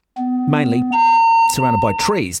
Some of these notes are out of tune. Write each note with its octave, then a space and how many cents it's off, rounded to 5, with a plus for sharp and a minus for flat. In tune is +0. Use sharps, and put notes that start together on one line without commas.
B3 +30
A#5 -35
A#5 -45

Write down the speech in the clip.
mainly surrounded by trees.